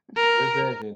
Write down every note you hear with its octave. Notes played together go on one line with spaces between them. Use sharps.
A#4